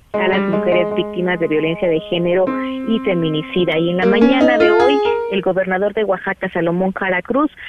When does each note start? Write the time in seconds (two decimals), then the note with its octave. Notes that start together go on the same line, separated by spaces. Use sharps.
0.14 G#3
0.33 G3
0.53 G#3
0.72 G#3
0.91 G#3
2.47 C4
4.02 A#3
4.21 C#4
4.41 D#4
4.60 F4
4.80 G#4
5.05 A#4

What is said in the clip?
a las mujeres víctimas de violencia de género y feminicida. Y en la mañana de hoy, el gobernador de Oaxaca, Salomón Jara Cruz,